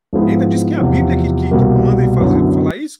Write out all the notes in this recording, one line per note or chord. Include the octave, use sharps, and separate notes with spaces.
G#2 F3 G#3 B3 E4
E2 C3 F3
C2 B2 G3 A#3
F#2 D3 F#3 B3 E4